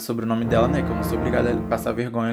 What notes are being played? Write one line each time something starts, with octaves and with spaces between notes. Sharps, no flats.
A#1 D#2 A2 D#3 F3 A3